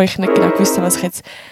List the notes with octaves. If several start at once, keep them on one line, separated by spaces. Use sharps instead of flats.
C4 D#4 E4 G#4 A#4 C#5
C4 E4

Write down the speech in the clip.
ich nicht genau gewusst habe, was ich jetzt